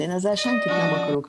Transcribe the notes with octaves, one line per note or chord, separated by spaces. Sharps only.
D5 D#5
F3 C#4 D4 F#4 A4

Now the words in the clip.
Én ezzel senkit nem akarok